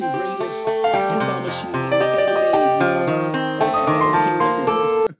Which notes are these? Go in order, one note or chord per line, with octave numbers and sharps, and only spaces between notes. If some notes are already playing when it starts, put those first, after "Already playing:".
Already playing: C4 G5
G4
A3
A3
F5
G3 G5
C3
F2
C3
D5
G4 D#5
D5
G4
D#5
G4 G5
F3
D#3
C4
A3 G5
D#6
D#3 D6
C6
F3 A5
A#3 C6
A4 D6